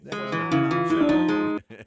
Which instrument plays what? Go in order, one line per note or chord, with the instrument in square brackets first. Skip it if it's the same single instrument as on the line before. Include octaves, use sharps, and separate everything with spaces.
[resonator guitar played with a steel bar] G#3
E3
[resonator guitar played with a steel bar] C#3 [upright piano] E4
[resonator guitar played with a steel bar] E3 [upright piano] F4
[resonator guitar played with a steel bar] G#3 [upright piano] E4
[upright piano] D4
[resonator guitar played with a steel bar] F3 [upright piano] D#4
[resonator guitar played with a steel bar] G#3